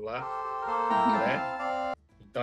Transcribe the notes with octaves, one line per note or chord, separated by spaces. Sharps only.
A#4
G4 A4 C5
G4
A#4
A#3 A4 C5
E4 G5 A#5
C4 F5 A5
C4
C4 D5 F5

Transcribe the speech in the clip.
lá em breve. Então